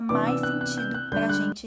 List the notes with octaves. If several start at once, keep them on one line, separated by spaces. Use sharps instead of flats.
C3 E3 B3 D4 D6
E6
F#6
F#6
G6
F#6
D3 G3 D4 G6
F#6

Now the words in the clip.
mais sentido pra gente